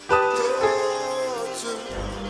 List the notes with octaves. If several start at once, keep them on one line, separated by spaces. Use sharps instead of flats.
G4 B4 A5 D#6
G#4 A4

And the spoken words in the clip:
tace.